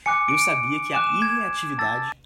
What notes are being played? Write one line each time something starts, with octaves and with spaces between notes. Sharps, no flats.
G#5 D6 F#6 C#7
D7
G#5 D6 F#6 E7
E7
G#6
A5 E6 A6